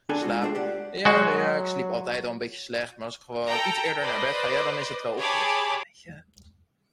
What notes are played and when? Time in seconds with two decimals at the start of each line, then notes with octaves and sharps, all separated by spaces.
0.09 D4 A4 G#5
0.22 G#3 F4 F#4
0.41 A3 D4 F4 G#4 C5 G5
0.55 G4 D5 F#5
1.05 F#3 G#3 F#4
3.46 A4 G5 A#5
4.01 B4 C5 D5 D#5
5.18 G4 G#4 C#5 A5 B5 D6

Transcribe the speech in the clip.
Slaap, ja, nee, ik sliep altijd al een beetje slecht, maar als ik gewoon iets eerder naar bed ga, ja, dan is het wel opgelost. Ja, weet je,